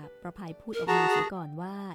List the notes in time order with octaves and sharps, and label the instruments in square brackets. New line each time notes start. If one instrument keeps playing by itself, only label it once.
[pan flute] A#4
[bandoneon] F#4 A5 A#5 [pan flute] G#4
[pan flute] G#4